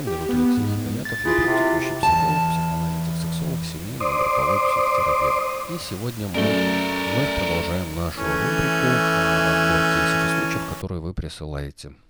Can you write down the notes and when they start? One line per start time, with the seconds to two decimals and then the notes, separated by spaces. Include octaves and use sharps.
0.07 G4
0.29 B3
0.57 G#2
1.05 A6
1.25 E4 F4 G#4 A6
1.46 C3
2.03 E2 A5
4.00 C5 D5 C6 D6 D#6
6.35 F#2 A3 A4 A#4 D5 G7
8.17 E3 A3 C#4